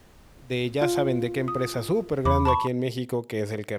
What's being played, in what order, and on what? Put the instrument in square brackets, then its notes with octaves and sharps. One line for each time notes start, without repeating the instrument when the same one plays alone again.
[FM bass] F4
[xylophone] D#6
[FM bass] E2 [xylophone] B5 D6
[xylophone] A5 B5 C#6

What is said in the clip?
de ya saben de qué empresa súper grande aquí en México que es el que